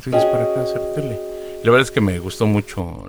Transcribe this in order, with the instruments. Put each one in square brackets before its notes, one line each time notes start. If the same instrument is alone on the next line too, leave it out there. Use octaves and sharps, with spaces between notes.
[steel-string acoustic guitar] C#4 F#4 G#4 D#5 G5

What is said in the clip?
te vienes para acá a hacer tele? Y la verdad es que me gustó mucho